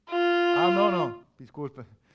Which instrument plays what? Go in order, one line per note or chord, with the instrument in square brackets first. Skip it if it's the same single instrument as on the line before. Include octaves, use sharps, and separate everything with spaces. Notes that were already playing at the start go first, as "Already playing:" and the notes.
[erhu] F4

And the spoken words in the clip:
Ah, no, no, disculpe.